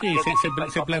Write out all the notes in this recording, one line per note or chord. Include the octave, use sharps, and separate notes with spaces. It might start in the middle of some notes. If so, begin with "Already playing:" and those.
G#5
C#6
A#5
C#6
D#6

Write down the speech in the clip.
Sí, se- que se